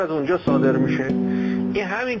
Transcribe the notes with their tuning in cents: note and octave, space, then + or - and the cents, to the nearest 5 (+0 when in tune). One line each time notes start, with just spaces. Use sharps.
D#3 -30 F#3 -10 B3 +45
G3 -35 B3 -5